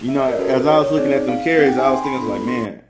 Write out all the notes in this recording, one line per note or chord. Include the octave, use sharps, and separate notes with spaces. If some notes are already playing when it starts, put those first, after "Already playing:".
E5
D#5
A#4
C#4 F#4 A4 B4
C#5
C#5
C4 D#4 G#4 D5
F5
C4 D#4 G#4 F#5
G5
G#5
C6
B5
B3 D4 F4 A4
C6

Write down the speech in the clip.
you know, as I was looking at them carries, I was thinking, it's like, man,